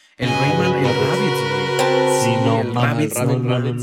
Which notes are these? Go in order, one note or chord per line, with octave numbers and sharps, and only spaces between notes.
C#3 F#4 B4 D#5 G#5
A#4
C4 A5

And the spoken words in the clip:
El Rayman, el Rabbids. Rabbids, güey. Sí, Sí, no, el mames, Rabbids, no, no, no, Rabbids.